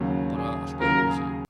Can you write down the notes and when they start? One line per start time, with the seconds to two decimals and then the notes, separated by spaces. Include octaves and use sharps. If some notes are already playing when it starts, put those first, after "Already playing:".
Already playing: D#2 C#3 F#3
0.36 G#4
0.80 D#2 C#3 F#3 A#4
1.09 G#4